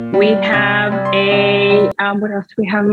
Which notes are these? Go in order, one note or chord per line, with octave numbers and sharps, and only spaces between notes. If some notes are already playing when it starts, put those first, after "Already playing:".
Already playing: A#2
G3
C3 G#6
G3
C6
C3
G3